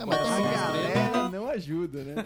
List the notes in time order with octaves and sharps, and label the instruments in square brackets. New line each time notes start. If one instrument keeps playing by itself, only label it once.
[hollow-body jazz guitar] D4 F#4 G5 [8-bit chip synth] D#5 C#6
[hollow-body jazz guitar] A#3
B2 D3 G#3
[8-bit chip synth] B2 G#3 [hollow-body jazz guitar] B3 B4
[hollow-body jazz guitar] B3 F4 B4 [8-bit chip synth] D#6